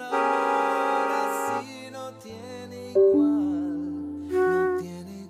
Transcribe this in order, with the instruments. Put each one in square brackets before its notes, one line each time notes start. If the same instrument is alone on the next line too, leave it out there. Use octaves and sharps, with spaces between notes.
[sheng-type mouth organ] C#4 G4 G#4 A#4
[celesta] G4 D5
D4
[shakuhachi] F#4